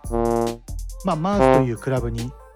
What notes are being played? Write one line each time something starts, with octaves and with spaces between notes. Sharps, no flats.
A#2
C3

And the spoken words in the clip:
まあマーズというクラブに